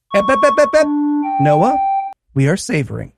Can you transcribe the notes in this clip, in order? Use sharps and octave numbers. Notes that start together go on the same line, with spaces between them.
C#6
D4
G5